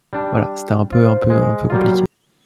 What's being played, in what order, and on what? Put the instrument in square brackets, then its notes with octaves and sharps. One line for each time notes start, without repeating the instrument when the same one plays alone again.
[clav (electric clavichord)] G3 D4
[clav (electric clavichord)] F4 [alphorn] C5
[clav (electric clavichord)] G#3
[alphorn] F#3 [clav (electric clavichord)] G3 A#3 F4